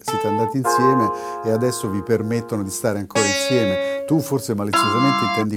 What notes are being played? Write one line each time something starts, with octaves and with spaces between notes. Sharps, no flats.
A4
A#3 F4 G#4 C5
C#4
G3 E4 F5 C6 D6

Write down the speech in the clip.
siete andati insieme e adesso vi permettono di stare ancora insieme. Tu forse maliziosamente intendi